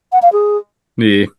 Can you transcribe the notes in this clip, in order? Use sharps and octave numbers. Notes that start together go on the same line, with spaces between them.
F#5
F5
G#4